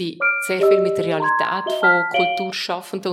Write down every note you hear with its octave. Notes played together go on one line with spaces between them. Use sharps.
C#5 D6 F6 D7
G4 D5 D#5 E6
A#5 C6 G#6
F#4 D#5 E5 G7
A5 F6 B6
F#4 C#5 F5 D7 F#7 G7